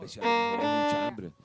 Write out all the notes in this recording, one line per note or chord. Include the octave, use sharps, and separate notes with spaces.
A#3
D4